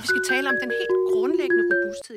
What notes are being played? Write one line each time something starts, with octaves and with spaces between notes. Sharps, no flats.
F#4 F#6
F#4 G6
D5 G#6
A#4 G#6
F#4
F#4
F4
F4 G#6
C#5 G6